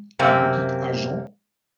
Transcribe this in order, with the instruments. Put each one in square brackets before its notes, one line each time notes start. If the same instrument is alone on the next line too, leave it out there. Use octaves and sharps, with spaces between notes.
[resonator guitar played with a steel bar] F#2 C3 A#3 C4